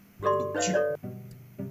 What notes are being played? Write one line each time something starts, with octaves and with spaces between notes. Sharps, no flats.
F#4 G4 A4 D5 C6
D#4 B4 C#5 E5 F5
A4 C#5 D5